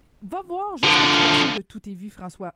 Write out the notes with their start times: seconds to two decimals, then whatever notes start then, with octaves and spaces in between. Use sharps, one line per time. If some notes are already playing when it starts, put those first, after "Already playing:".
0.83 D3 F3